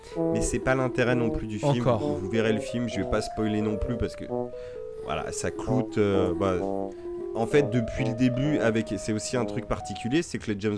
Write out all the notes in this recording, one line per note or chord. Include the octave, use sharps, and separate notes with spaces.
A4
E3 G#4
G4
F#4
E4
F4
F4
D#3 E4
D3 F4
F#4
G4
C5
C#3 C#5
D#5
D#5
B2 E5
F5
F5
D#5
A4
A#4
D5
C3
B2 D#5
B4
A4
A4
G#4
F4
E4
A2
G#2 E4
F4
G4
G2
F4
F4
G4
G#4
G#2 D5
D#5
E5
D#5
A2 D#5
D#5
D5
D#5
G#2
D#5
G#2
F#5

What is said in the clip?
Mais c'est pas l'intérêt non plus du film. Encore. Vous verrez le film, je vais pas spoiler non plus parce que voilà, ça cloute. euh, bah, en fait, depuis le début, avec c'est aussi un truc particulier, c'est que les James